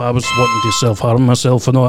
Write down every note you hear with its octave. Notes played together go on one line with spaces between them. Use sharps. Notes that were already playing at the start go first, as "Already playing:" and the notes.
C6 E6